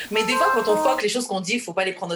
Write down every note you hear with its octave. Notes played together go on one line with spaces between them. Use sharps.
A4
C5
D#4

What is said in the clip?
Mais des fois, quand on fuck, les choses qu'on dit, il faut pas les prendre